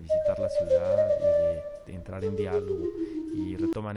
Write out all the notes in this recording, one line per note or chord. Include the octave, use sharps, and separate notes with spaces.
D#5
D5
C#5
D5
C5
C#5
D5
D#5
D5
D5
A4
G#4
G#4
G4
E4
F4
E4
D#4
E4
D#4
E4